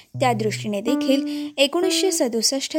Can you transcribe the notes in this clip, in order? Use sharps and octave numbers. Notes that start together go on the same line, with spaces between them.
B2
D4
E4